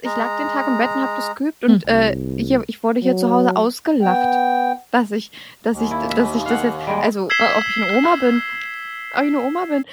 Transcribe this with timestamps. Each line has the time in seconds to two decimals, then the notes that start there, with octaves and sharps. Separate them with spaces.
0.05 G#3 A#5
1.86 C2
3.02 F#3
4.02 B3 G5
5.72 D#2
5.91 E4
6.10 E5
6.46 F5 F#5
6.87 G3 G#3 G5
7.30 E6 G#6 B6 C7 E7 G7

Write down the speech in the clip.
Ich lag den Tag im Bett und hab das geübt und äh, hier, ich wurde hier zu Hause ausgelacht, dass ich, dass ich, dass ich das jetzt, also ob ich eine Oma bin. Ob ich eine Oma bin.